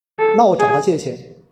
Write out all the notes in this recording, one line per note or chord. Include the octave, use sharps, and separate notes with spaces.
A4
G#4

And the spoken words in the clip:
那我找他借钱，